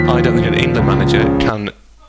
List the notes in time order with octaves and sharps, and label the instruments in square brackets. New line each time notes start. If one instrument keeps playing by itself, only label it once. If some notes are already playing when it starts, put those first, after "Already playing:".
Already playing: [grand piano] D#2 F3 B6
F3
F3
A#2
C#2
F3
C#3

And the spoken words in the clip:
I don't think an England manager can